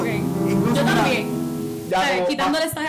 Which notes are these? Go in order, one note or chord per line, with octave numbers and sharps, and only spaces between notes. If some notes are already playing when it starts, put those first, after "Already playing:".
Already playing: C#3 E3 G3
F2
C#3 E3 G3
D#3
G#3 B3 E4 G#4
D#3
G#3 B3 E4 G#4
A2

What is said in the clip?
Ok. Incluso Yo mira, también. Ya O sea, como, quitando